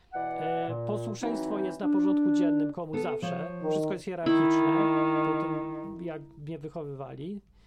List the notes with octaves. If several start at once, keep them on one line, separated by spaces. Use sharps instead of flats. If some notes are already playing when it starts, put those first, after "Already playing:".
B2 E3 D5 F#5
A#2
E3 F#3 C4 D#4
D4
B3 A4
F3 C#5
D#3
D#3 E4